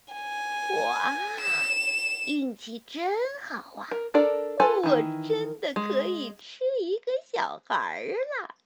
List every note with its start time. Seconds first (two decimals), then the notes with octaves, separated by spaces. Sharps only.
0.14 G#5
1.42 E7
3.91 A#4
4.14 D4 A4 A#4 D5
4.60 F4 A4 B4 G#5
4.83 D#3 E3
5.76 G#3